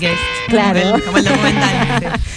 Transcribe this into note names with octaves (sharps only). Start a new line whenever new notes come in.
B4 C6
A#3
G#4
C#3 A#4